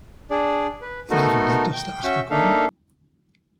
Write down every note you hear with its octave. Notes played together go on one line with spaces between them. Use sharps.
D4 G#4 D5
B4
A3 B3 D#4 F#4 A4 A#4
G5
C#4 F#4 E5 C#6 E6 G6
A#3 D4 D#4 A4 E5 F5